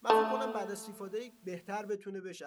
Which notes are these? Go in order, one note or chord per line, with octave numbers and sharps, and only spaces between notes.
A3